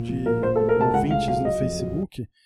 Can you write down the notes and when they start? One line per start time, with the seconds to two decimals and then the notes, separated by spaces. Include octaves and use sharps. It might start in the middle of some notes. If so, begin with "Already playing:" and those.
Already playing: A#2
0.09 F3
0.26 A#2 A#4
0.43 A#2 C5
0.55 A4
0.60 A3
0.69 A#4
0.77 A3 A5
0.93 C#2 F#5
1.11 C#2 F5
1.28 F#3 F5
1.45 F#3 D#5
1.62 F2
1.79 F#3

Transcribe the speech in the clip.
de ouvintes no Facebook.